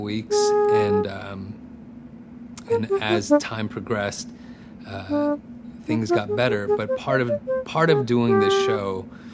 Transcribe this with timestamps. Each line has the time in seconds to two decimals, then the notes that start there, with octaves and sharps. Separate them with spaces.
0.30 G#4
2.70 A#4
2.90 G4
3.09 F4
3.29 D4
5.09 D4
5.88 D#4
6.09 F4
6.28 G#4
6.47 G#4
6.67 G#4
6.88 C5
7.09 D#5
7.28 D5
7.47 C5
7.88 G#4
8.27 G4